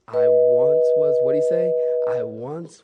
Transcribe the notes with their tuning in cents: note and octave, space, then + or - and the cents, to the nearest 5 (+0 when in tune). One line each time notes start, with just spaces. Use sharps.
B4 -20 D#5 +25